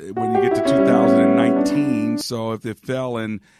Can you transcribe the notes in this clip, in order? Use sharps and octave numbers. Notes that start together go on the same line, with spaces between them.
F#4
G4
E4
C#4
G3
B3
C#4
D4